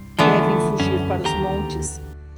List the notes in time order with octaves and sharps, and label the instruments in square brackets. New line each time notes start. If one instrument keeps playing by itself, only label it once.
[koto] D3 E3 B3 [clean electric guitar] F3 A3
[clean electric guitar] F#2 C#4
D#2 G4 A#5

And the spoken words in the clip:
devem fugir para os montes.